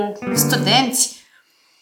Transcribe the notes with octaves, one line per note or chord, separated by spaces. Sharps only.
D3 G3 A#3 B3